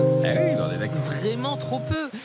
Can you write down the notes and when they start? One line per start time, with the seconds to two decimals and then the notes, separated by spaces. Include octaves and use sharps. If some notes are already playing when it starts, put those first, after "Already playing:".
Already playing: C3 D#3 C5
0.36 D#5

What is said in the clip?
Ah oui, on est C'est vraiment trop peu.